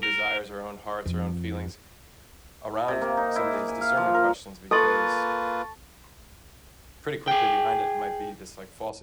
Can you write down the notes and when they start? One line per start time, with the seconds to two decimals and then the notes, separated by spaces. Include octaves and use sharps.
0.03 A#4
1.06 F2
2.88 C3
3.02 A#3
3.17 D#4
3.36 E4
3.54 G#4
3.69 G#5
3.81 F5
3.97 F3
4.14 A#4
4.71 A#3 F4 A4 B4 A5 C6 C#6 A6
7.28 G#4 G5